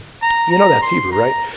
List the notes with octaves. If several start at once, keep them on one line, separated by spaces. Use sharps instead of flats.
A#5
A#5
C6
A#5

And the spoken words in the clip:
You know that's Hebrew, right?